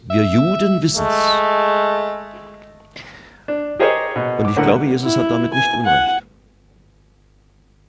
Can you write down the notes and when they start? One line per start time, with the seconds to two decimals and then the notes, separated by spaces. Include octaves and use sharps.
0.10 E5
0.97 G#3 A3
3.48 D4
3.79 G4 G#4 A#4 C5 C#5 D#5
4.16 B2
4.45 D6
4.57 A2 D3 A#4 F#5
5.04 E4
5.53 G#5
5.85 F#5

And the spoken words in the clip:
wir Juden wissen es. Und ich glaube, Jesus hat damit nicht Unrecht.